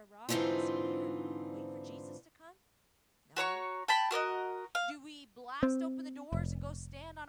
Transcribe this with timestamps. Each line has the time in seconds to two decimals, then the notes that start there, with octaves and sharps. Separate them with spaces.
0.29 G#2 D3 E3 C4 D#4 F4
3.36 F#4 C#5 A#5 C#6
3.88 G5 A5 B5
4.11 F#4 A#4 D5 D#5
4.75 F5
5.63 C4
6.33 F1